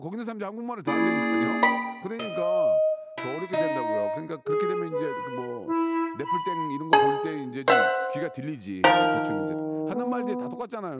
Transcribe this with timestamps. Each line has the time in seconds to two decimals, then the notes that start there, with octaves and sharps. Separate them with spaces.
0.87 A#3 C#4 E4 G#4 D5
1.63 G5 B5
2.19 D#5
3.18 E4
3.53 D#4
4.46 G#4
4.91 B4
5.67 E4
6.24 B5
6.93 G#4
7.68 C5 E5 F#5
8.84 D#3 F3 A#4
9.92 B3